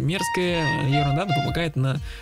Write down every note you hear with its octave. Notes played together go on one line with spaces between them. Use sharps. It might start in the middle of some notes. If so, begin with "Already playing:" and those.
A#5
A#5
F5
F5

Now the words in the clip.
Мерзкая ерунда, но помогает на